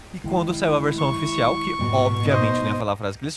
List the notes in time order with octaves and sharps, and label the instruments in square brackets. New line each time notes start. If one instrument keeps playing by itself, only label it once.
[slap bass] D#3 G#3 [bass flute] E4
[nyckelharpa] C#6
[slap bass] G#2 G3 A3 [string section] B2
[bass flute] D#4 [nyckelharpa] C5 D#5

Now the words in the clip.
E quando saiu a versão oficial, que obviamente não ia falar a frase que eles